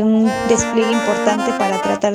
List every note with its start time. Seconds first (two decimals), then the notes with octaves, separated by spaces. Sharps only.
0.23 A#3 C4
0.58 D4
0.81 C4
0.92 D4
1.26 C4 D#4
1.38 F4
1.48 F4
1.59 D4 G4
1.72 A4
1.82 D#4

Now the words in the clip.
un despliegue importante para tratar